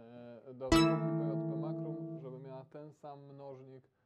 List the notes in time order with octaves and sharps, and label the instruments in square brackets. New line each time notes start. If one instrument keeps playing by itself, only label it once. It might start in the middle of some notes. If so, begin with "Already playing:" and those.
[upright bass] D#3 [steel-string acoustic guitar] E3 A3 A#3 [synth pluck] E4 E6